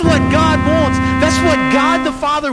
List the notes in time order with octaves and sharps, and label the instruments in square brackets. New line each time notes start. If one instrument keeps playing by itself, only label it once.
[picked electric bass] E2 G2 A#2 [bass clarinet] C4